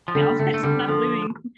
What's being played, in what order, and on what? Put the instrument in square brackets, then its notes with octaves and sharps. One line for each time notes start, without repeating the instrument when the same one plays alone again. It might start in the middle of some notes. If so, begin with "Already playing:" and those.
[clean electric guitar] F3
[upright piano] D3 [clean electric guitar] G3
[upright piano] D3 [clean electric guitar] A3
[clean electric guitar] A3
[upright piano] D3 [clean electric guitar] G3
[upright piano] D3 [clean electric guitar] F3